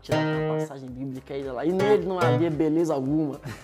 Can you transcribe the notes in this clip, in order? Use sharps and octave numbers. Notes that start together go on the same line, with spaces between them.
D#3 D#4
C#3 C#4
B2 B3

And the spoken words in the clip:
tirar uma passagem bíblica aí lá, e nele não havia beleza alguma.